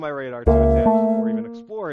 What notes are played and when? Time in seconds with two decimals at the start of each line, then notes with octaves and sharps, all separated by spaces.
0.47 C#2 A#3 E5
0.86 A3